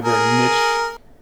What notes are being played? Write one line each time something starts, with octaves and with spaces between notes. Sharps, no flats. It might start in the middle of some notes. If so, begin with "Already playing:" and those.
G#4 A#4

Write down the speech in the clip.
a very niche